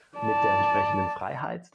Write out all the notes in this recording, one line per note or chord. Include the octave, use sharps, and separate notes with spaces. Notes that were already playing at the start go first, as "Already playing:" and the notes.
D5 A5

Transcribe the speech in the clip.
mit der entsprechenden Freiheit.